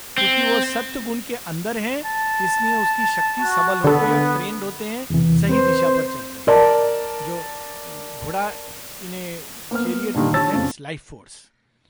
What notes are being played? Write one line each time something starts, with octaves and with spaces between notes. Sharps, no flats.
C4
A5
F#4
D3 B3 A4
E2 C3 E3
C4 B4 C5
A#4 D5 A5
A#3 B3 F6
G2 A#2 D3 D#3 G3
C#5 A5 E6 A6
F2 C#3 F3 A3